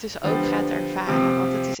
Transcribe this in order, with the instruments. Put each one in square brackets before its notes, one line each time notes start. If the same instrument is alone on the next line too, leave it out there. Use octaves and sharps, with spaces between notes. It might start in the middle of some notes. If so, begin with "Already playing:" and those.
[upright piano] D3 F3 B3 D4 G4
C3 F3 C4 G4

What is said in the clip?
dus ook gaat ervaren. Want het is